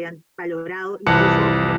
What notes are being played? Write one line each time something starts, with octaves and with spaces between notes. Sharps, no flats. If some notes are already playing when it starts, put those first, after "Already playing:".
C2 F2 E3 A5 F#6 C#7